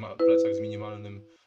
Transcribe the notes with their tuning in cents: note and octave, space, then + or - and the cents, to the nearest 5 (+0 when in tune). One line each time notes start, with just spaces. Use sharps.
E4 +0 B4 +30